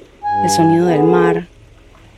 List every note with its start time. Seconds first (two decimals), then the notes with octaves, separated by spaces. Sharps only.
0.24 G2 G#5
0.82 D3 B3 G#4